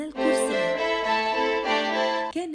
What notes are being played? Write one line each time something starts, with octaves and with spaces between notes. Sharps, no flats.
A3 C4 G4 C5
D4 C5 E5
E4 A4 E5
A3 E4 A4 E5 A5
C4 E4 A4
A3 D4 G4 D5
E4 C5 A5